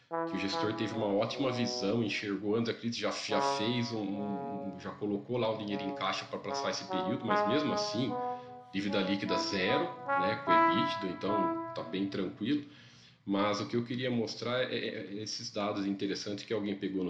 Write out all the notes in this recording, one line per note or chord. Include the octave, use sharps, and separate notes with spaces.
E3
E3
C#3
B2
C#3
C#3
C#3
C#3
F#3
G#3
G#3
B3
C#4
E4
B3
C#4
E4
E4